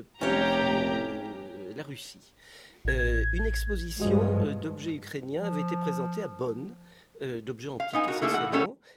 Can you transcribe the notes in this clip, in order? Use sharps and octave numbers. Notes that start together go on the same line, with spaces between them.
F1 C#4 G4 C#5 A#5
A1 G#6
G2 F3 G#3 F#4 G#4 D#5
F3
F5
B3 D#4 G#5
F#4 A#4
A3 A#3 E4 G#4 A4
E3 F#5
G3 A3 C#4 A4 C#5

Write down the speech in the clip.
par mm. euh, la Russie. une exposition d'objets ukrainiens avait été présentée à Bonn, d'objets antiques essentiellement,